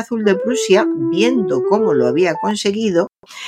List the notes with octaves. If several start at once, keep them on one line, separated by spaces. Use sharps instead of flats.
G4
B4
C5
A4
F#4
E4
E4
F#4
F#4
G4
A4
B4
A5